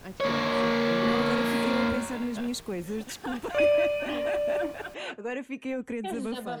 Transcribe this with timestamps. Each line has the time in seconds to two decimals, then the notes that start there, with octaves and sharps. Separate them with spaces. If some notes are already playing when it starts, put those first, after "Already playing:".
0.20 A#3 C#5
3.55 D5 D#7